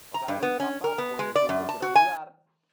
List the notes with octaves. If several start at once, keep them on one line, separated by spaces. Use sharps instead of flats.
A#5
G2
B3
C#4
A#4
B3
G#3
D5
F#2
A5
F#4
G#5